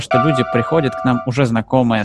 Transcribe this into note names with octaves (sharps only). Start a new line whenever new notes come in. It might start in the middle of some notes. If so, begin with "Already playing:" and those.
E5 F#5 D6 F6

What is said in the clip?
что люди приходят к нам уже знакомые